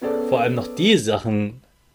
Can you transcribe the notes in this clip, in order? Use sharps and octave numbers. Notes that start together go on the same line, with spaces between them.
B3 C#4 G#4 A4 C5 D5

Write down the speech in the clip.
vor allem noch die Sachen